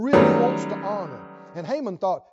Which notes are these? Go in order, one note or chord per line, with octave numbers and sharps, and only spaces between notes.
D#3 F#3 G3 A3 C#4 B4